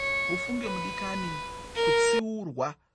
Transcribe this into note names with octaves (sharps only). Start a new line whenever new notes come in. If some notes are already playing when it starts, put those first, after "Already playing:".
Already playing: C#5
B4
A#4